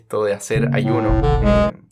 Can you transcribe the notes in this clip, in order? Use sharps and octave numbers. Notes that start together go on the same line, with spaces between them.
C#3 A#3
A2
F1 B1
D3
G#3